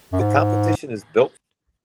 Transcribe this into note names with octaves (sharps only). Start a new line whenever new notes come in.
F#2
G#2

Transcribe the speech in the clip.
the competition is built